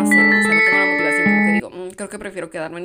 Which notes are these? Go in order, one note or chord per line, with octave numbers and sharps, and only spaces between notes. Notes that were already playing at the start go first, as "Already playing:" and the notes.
Already playing: G#3 D4
B6
A4
A6
A4
C#7
B6
A6
D4 B6
A4
G#3